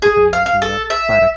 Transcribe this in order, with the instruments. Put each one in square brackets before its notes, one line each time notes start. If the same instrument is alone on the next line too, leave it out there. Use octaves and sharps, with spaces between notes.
[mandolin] G#4
F5
F5
A4
E5